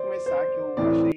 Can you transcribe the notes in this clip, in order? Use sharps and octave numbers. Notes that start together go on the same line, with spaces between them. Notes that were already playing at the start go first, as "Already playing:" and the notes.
Already playing: C5 D5
C5
A2 E3 A3 C4 D5